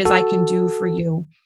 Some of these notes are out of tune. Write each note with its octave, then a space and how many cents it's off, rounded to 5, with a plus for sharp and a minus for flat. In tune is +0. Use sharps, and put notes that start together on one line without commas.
F#4 +0 A4 +0